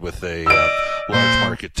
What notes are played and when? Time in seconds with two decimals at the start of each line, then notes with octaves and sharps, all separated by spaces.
0.46 D5 D#5 E6 D7
1.12 A#2 C5